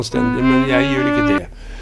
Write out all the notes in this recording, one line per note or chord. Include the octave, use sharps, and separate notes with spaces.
B3
C4
C#4
D4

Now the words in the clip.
anstendig. Men jeg gjør ikke det.